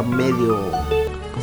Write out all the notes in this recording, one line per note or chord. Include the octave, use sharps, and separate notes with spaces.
F3
D6
D#6
F#5
A4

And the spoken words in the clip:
medio, ¿cómo